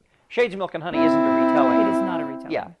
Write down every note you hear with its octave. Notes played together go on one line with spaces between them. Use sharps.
C4 E4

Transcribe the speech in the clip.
Shades of Milk and Honey isn't a retelling. It of- is not a retelling. Yeah.